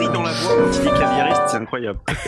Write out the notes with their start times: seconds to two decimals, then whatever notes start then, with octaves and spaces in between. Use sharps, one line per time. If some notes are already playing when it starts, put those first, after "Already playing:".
Already playing: A#2 F#3 A#3 D5
0.49 A#4
0.58 C#3 F#3 B3 B4
0.72 C#5
0.86 D5
1.01 G5
1.16 F#5
1.30 D5